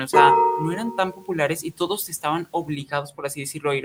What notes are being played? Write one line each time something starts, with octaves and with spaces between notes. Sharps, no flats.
F#4 A4 A#4 A#5